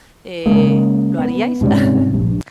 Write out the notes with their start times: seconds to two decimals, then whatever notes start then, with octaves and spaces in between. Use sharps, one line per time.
0.46 C#3 G#3 A#3
1.19 B3
1.61 G#2 C3 G3 C#4
2.12 A#1 G2